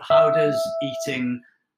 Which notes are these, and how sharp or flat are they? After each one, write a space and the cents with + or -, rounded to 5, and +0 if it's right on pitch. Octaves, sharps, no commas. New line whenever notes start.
E5 +0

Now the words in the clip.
How does eating